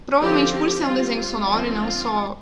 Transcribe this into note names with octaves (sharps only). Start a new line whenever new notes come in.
D3 F3 C4 G4
G4
G3 C4 F4
F4
D3 F3 C4
F4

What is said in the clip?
provavelmente por ser um desenho sonoro e não só